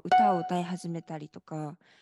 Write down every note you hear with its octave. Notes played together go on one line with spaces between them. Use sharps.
F#5